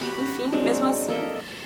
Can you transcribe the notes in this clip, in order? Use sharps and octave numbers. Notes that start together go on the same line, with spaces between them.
F#4 G4 F#5 B5
F#3 G#3 C4 D4
A#3 A4 D#5 E5